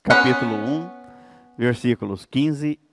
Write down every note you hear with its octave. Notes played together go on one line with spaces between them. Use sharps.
B3 C#4 F#5